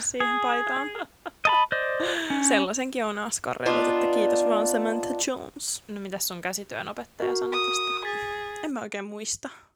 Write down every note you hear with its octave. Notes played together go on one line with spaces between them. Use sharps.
G#4
D#5 A5 B5
C5 D5 D#5
C#4
B3 D4 D#4 F4
F#4 A#4
D#6
G#4 A6 B6